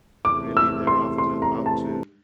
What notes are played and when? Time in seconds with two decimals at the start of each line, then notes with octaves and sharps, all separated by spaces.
0.25 E2 C3 E3 A3 D6
0.57 E6
0.87 C6
1.18 C6
1.42 A#5
1.66 A5